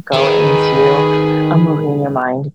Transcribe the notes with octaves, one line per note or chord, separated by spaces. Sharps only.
D#3 G#4 B4